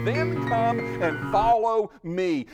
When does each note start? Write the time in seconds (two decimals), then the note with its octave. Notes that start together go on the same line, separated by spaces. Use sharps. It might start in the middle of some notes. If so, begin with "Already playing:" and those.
Already playing: A#2
0.15 F#3 C#7
0.36 C#3
0.47 A#6
0.57 A#3
0.78 C#3 C7
1.00 F#3 F6
1.11 F#6
1.22 C#3
1.32 D#6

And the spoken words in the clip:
Then come and follow me.